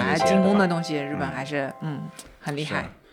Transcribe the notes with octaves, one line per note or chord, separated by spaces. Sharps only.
C5 E5 G5